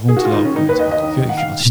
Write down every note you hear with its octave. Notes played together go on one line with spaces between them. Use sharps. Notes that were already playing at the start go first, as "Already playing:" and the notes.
G#4
F#4
F4
D#3 D#4
C#4
D#3 D#4
D#2 B4
D#5
D#2
D#5
D#3
D#3
F#5
F5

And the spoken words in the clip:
rond te lopen met... Jeetje, wat is